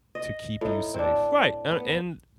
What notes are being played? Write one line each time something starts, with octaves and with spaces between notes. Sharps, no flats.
D#5
A2 D#4
C4 D4
B3